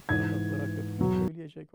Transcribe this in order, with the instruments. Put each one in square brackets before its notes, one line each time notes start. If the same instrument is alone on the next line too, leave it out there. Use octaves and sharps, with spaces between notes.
[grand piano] G#2 E3 G#6
E2 B2 F#3